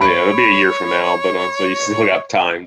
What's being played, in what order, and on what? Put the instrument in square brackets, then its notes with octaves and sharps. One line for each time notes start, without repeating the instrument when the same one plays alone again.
[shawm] C#5 [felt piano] B5 D7